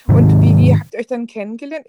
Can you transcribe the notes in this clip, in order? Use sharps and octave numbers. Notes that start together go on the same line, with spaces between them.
G#2 C3 D#3 F#3